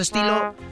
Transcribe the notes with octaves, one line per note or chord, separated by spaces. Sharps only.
G#3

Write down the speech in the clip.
estilo